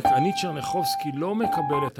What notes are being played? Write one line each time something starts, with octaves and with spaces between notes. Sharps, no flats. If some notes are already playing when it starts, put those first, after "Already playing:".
G5
G5
G#5
C6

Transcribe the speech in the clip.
אני צ'רניחובסקי לא מקבל את